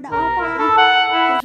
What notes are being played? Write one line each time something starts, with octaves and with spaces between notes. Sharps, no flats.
A#4
E4
A4
F#5
E4